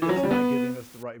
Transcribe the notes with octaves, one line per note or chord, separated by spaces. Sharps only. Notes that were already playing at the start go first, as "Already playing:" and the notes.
E3
F#3
C#4
G3
B3